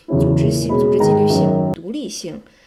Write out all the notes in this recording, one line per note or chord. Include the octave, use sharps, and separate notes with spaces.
E2 C#3 F#3 C#4 E4
A#2 A#3 C#4 E4
B2 G#3 C#4 B5
G#2 D#3 G#3 D#4 A#5
F#2 D#3 F#3